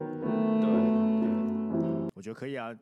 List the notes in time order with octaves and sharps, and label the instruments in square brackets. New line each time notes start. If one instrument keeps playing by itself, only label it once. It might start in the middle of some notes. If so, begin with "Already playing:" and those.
Already playing: [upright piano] D#3 F#3 B3
[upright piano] D#3 F#3 B3 [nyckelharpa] A3
[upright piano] F#2 F#3 B3
F#2 F#3 B3
F#2 E3 G3 C4 E4